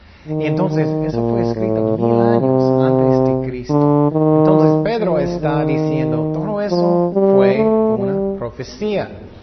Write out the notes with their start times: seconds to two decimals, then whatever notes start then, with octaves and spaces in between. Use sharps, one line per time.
0.27 D#3
0.69 D#3
1.13 A#2
1.55 A2
1.98 A#2
2.41 C3
3.69 D3
4.12 D#3
4.98 F3
5.40 D#3
6.69 F3
7.12 G3
7.55 A3
7.98 G3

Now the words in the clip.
Y entonces, eso fue escrito mil años antes de Cristo. Entonces, Pedro está diciendo, todo eso fue una profecía.